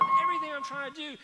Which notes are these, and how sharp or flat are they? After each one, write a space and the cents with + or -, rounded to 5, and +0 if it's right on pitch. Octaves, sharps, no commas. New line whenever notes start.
C#6 -45